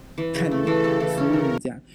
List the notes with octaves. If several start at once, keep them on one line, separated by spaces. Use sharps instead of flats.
E3
C#3
A3 A4
E3
C#3 G4
E3
C#4 A#4
C#3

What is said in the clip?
看你服务你这样。